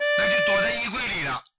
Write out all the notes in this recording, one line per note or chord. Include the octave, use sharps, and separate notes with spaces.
D5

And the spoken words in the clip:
那就躲在衣柜里了，